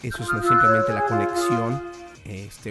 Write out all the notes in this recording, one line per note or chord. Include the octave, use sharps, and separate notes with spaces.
F6 G6
F4
D#6 F6
F4
E6 F#6
C#5
G#4
F4
F4
D#6